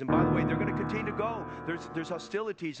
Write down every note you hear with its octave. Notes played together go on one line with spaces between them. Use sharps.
D2 A#2 D#3 B3